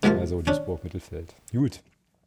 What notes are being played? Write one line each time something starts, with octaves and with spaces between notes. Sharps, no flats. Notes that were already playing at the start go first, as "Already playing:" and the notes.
G#2 C3 F3 A#3 F4
C#4 D4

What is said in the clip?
Also Duisburg Mittelfeld. Gut.